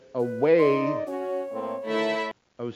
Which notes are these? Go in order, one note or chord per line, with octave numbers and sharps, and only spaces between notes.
B4
D#4 D5 D#5 C6
C#4 F#4 C#5
A2 A#3 C4
D3 D#3 A3 E4 E5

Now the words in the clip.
a way of